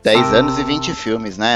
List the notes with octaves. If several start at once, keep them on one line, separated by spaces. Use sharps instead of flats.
C3 A#4 G5 A5 E6